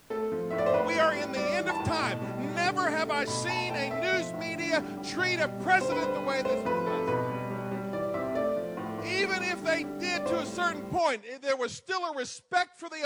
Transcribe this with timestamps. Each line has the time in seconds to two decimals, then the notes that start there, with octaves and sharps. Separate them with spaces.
0.10 A3 A4
0.32 F3
0.51 A2 E5
0.58 D5
0.66 C5
0.73 A2 B4
0.95 G3
1.16 G3
1.37 G3 D5
1.59 E3
1.69 A5
1.80 A2
2.01 B2
2.22 G3
2.43 G3
2.64 D3
2.85 A3
3.07 A3
3.27 B2 B5
3.49 A3 A5
3.69 A3 G5
3.91 A3 E5
4.13 F3
4.34 A2
4.54 D3
4.76 G3
4.97 G3
5.18 B2
5.40 G3
5.60 G3
5.81 D3 C5
5.92 B4
6.02 G3 C5
6.23 G3
6.45 A3 C5
6.65 F3 B4
6.87 C3 A4
7.08 B2 B4
7.30 G3
7.50 G3
7.71 G3
7.93 E3 D5
8.14 C3 E5
8.34 A3 D5
8.56 F3
8.77 A2
8.98 A2
9.20 G3
9.41 G3
9.62 D3
9.83 G3
10.04 G3
10.14 D5
10.26 A2 C5
10.46 G3
10.68 G3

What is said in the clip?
We are in the end of time. Never have I seen a news media treat a president the way this one does. Even if they did to a certain point, there was still a respect for the